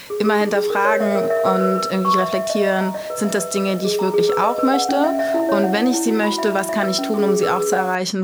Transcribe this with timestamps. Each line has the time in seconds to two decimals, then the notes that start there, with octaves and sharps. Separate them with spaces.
0.10 G#4
0.25 G#4
0.41 D#4
0.55 G#4
0.70 A#4
0.85 C#5
1.00 E5
1.15 A#4
1.30 E5
1.45 B4
1.60 B4
1.75 B4
1.90 B4
2.05 C#6
2.20 E5
2.35 E5
2.50 D#5
2.65 D#5
2.80 A#5
2.95 D#5
3.10 B4
3.25 E5
3.39 B4
3.54 B4
3.69 D#5
3.85 G#4
3.99 A#5
4.14 G#4
4.29 B4
4.44 D#5
4.59 B4
4.74 F#5
4.89 C#4
5.04 E5
5.19 E5
5.34 E4
5.49 C#5
5.64 F#5
5.78 E4
5.94 E4
6.08 F#4
6.23 B5
6.38 E5
6.53 B5
6.69 E5
6.83 B4
6.98 C#4
7.14 G#4
7.28 G#4
7.43 B4
7.58 G#4
7.73 F#5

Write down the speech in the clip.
immer hinterfragen und irgendwie reflektieren, sind das Dinge, die ich wirklich auch möchte? Und wenn ich sie möchte, was kann ich tun, um sie auch zu erreichen?